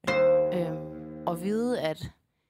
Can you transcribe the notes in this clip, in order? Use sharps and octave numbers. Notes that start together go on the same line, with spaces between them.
D#2 C5